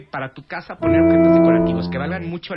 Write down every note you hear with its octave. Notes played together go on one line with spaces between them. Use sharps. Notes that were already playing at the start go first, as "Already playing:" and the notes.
F2 E4